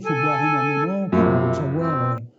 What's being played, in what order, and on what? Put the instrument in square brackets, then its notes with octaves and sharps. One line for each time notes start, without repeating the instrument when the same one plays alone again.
[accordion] A4 G#5
[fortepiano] A#1 F#2 [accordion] C3
[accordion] C4